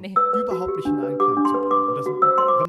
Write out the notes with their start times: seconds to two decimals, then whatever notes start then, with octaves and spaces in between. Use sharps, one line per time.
0.16 B4 E6
0.33 B4
0.51 F#4
0.68 G4
0.85 D4
1.03 B4
1.20 G4 D6
1.37 D4
1.45 C6
1.54 B4
1.70 B4 D6
1.88 B4
2.06 F#4
2.22 C5 E6
2.38 C5 C6
2.48 D6